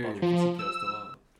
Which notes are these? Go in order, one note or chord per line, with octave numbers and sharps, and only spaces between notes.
F3
E6